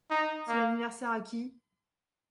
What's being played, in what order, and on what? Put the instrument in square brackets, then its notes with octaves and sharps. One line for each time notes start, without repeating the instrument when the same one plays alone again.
[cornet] D#4
A#3